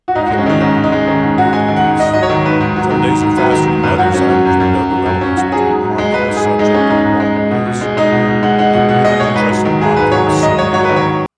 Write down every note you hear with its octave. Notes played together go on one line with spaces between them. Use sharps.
F#4
G#2 D#4
F#4
G#3
C#4
D#3 D#4
G#2 C#4
G#2
D#4
G#3
D#3 C#4
G#2
G#2 F#4
G#3 G#5
D#3
F#5
G#2
G#2 D#5
F#3 D#5
C#5
D#3
G#2 B4
G#2
F#3
D#3
G#2
G#2
F#3 B4
D#3
G#2
F#2 B4
F#2 F#4
F#3 C#4
F#3
F#2
F#2
F#3
F#3
F#2
F#2 C#4
F#3 F#4
F#3 G#4
G#2
G#2
G#3
G#3 B4
G#2
G#4
G#2
G#3 D#4
G#3 C#4
G#2 D#4
G#2
G#3
G#3
B2
B2
G#3
G#3 D#4
B2
B2
G#3 F#5
G#3 F#5
B2 F#5
B2 F#5
G#3 D#5
G#3 C#5
G#2 B4
F#3
D#3
G#2 G#4
G#2 B4
F#3 C#5
D#3
G#2 D#5
G#2 C#5
F#3 C#5
D#3 B4
C#5